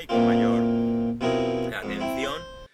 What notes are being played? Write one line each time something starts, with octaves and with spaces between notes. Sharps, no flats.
A#2 E3 F3 A#3 C4 F4
B2 F3 C4 E4 G#4 A#4
F2 G#2
C4 E4
C5